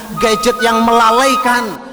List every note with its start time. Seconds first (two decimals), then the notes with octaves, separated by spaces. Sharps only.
0.16 D#6
0.59 F#6
0.70 D#6
0.90 D#6
1.01 D#6
1.22 D#6
1.44 B5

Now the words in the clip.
gadget yang melalaikan.